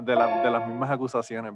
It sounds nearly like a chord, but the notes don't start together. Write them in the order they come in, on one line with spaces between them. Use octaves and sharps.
F4 A5 C#5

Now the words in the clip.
de, la- de las mismas acusaciones,